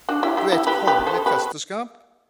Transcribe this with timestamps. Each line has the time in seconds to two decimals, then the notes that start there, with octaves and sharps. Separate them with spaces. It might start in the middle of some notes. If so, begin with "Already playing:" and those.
0.09 D4 F#4
0.23 E4 G4
0.37 E4 G4
0.52 E4 G4
0.67 G4 B4
0.87 G4 B4
1.07 A4 C5
1.26 G4 B4